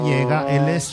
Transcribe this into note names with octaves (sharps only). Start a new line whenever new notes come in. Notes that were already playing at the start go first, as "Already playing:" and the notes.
Already playing: B2
C#3